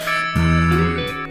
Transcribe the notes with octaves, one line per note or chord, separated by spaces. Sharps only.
D6 E6 G#6 A6 C#7 D7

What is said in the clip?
うん、